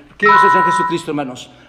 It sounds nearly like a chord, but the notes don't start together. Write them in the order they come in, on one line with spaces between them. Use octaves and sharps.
A#6 E6 B5 F#6 C6